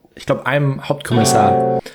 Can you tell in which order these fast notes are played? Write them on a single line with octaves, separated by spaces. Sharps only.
A3 F#3 C3